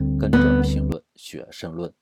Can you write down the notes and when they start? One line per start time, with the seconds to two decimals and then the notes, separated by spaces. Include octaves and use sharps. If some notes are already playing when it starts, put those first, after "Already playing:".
Already playing: D2 D3 G3 C4
0.33 D2 D3 G3 B3 C4